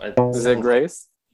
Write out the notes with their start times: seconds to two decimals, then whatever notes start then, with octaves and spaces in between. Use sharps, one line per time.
0.17 B2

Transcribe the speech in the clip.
I- Is it Grace?